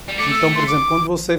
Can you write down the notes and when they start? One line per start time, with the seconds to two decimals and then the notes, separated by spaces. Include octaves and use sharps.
0.09 G3
0.19 A3 D6
0.31 E6
0.55 C6
0.68 D6